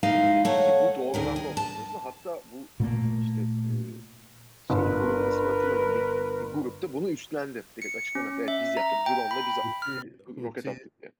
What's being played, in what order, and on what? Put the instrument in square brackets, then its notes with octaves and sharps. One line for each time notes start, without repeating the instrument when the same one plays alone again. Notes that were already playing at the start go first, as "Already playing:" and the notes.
[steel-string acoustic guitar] G#3 A#3 D#4 E4 F5
A3 C#5 F#5
D2 D#3 A#4
G#4
A5
[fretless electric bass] A#2 A3 A#3
[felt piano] G1 [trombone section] A#4 B4
[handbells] C#7
C#4
E5
A#5
G5
B5
F6